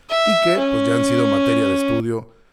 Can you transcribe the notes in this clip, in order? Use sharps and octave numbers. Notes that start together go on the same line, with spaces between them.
E5
C#4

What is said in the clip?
y que pues ya han sido materia de estudio